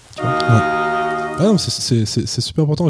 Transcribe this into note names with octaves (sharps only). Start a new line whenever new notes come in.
D#2 D#4 F#4 D#5 F5